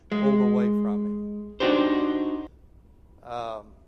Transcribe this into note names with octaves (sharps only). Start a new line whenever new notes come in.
G#3
D4 D#4 F#4 G4 C5